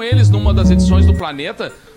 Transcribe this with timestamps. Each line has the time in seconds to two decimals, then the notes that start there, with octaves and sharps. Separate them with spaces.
0.12 G#2
0.45 D2
0.64 F#3
0.92 E2